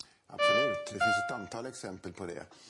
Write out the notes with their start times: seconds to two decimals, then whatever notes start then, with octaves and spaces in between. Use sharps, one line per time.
0.40 D5
1.00 F5